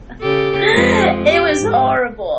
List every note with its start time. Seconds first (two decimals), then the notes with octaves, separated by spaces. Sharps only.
0.21 C#3 G4 A4
0.71 F2 F3 G#3
1.30 G4
1.61 G#2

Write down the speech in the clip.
it was horrible.